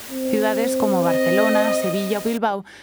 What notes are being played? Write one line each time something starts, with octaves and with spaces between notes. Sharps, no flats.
C4
D#5